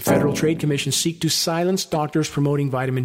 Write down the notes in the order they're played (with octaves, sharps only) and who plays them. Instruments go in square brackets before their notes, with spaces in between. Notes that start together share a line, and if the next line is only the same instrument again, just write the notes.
[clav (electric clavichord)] A#1 G3 C#4 E4 B4